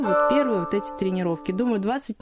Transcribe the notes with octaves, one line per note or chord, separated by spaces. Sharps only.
D4 A4 C5 D5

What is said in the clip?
вот первые вот эти тренировки. Думаю, 20